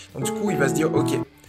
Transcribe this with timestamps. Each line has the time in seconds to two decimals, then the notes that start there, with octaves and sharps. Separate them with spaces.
0.22 A3 G#4
0.47 F#4
0.59 E3
0.71 F4
0.95 B2 E4